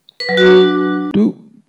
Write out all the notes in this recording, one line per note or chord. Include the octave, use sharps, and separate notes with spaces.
B4
F#3
F#4
D4